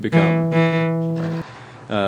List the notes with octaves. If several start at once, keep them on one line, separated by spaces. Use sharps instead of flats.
E3
E3